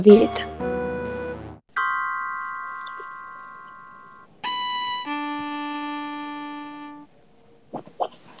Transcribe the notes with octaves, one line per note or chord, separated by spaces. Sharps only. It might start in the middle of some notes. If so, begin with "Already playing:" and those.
D#2 A2 G4 F5 C#6
C2 F#3 B3 B4
A2
C6 C#6 D#6 F6 G6 B6
B5
D4